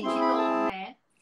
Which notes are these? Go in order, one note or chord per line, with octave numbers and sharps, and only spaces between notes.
C4 E4 G#4 C6
B5
A5